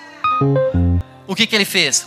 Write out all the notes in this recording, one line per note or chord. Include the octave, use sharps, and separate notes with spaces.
D#6
C#3
C5
F2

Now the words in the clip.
O que, que ele fez?